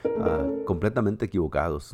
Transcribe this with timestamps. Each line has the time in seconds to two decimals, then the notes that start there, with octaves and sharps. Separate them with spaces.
0.05 A#4
0.15 A3
0.26 A#4
0.36 C#4
0.47 A4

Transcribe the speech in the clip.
ah, completamente equivocados.